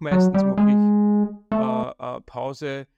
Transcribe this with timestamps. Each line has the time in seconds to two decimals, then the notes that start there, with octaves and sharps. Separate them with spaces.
0.11 F#3
0.34 G3
0.58 G#3
1.52 A3